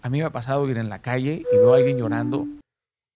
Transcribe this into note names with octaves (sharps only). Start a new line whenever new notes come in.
B4
D4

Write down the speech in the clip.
A mí me ha pasado ir en la calle y veo a alguien llorando